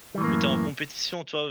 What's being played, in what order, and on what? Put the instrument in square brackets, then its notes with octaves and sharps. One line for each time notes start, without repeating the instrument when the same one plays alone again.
[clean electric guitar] G3
E3
A2
A#3
F#2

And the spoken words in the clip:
où t'es en compétition, tu vois.